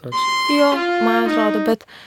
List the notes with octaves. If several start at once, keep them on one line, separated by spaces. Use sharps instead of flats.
C6
F4
D#4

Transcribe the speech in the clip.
toks. Jo, man atrodo, bet